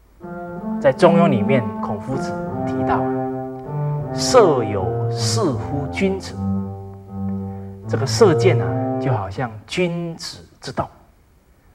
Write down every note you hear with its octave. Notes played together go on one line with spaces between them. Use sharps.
F3
A3
G3
A3
F3
C3
D3
C3
A#2
A2
F2
G2
G2
A2
A#2
C3